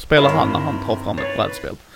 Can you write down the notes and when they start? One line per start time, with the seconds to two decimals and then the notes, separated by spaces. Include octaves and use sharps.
0.17 G2 C3 D#3 E4 A#4 C#5 F5
1.18 B4 C#5 A6 C7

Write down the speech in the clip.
spelar han när han tar fram ett brädspel?